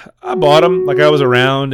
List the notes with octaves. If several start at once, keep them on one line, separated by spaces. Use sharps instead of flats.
F#4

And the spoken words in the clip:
I bought them like I was around